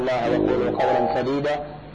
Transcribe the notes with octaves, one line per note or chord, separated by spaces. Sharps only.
G#1
A#4 C#5 D#5 F5 G5 G#5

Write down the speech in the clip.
الله وقولوا قولا سديدا.